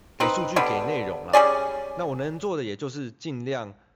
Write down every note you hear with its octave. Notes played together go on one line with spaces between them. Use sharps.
C4 D#4 B4
D3 G3 B3
G3 C#4 G#4 D5